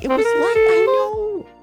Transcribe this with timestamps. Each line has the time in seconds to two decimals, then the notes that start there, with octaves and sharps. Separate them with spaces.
0.09 C4
0.18 A4
0.24 A#4
0.55 A4
0.87 C5